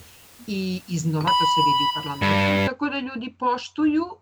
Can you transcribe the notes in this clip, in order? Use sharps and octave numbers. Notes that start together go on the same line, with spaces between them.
B5
G2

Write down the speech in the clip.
i iznova to se vidi u parlamentu, tako da ljudi poštuju